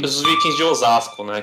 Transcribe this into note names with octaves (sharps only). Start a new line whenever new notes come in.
D6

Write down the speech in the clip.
os vikings de Osasco, né?